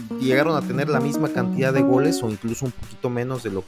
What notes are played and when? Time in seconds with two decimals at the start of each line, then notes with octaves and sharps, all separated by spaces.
0.11 A#3
0.32 D#4
0.52 F#3
0.73 D#3
0.94 A#3
1.14 D#4
1.36 F#3
1.56 D#3
1.76 C#4
1.97 F#4